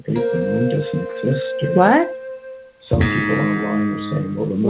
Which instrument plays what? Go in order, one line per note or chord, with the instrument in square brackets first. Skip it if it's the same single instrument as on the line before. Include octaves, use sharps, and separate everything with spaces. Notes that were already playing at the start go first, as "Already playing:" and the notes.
[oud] A#3 [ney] C5
[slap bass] G#2